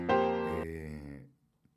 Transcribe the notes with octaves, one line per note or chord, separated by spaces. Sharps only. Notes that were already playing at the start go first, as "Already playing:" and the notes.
Already playing: F2
A#3 G4 C5